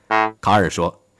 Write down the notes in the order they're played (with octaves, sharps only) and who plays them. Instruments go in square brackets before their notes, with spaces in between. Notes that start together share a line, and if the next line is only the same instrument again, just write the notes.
[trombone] A2